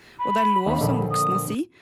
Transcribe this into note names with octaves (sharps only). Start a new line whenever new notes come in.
B5
D#2
A#1 D3
D#6